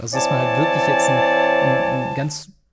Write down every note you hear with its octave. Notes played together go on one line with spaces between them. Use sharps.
E3 C4 C#5 D5 G#5 A5